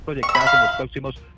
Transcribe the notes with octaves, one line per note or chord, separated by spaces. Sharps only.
C#6
E6
B5
E5
F5